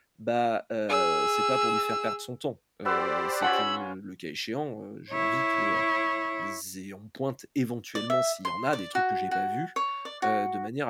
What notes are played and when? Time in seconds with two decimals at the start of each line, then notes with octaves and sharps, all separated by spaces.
0.89 G#4 E6
2.85 F#4 G4 B4 C5 D5 E6
3.42 C#4 F4 F#5 G#5 B5 E6
5.11 E4 C#5
7.95 D5
8.10 E5
8.45 C6
8.73 D5
8.95 F#4
9.31 F#4
9.76 C#5
10.05 D5
10.22 F#4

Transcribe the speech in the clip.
bah euh, c'est pas pour lui faire perdre son temps. Euh, c'est que le cas échéant, euh, j'ai envie que on pointe éventuellement s'il y en a des trucs que j'ai pas vus, de manière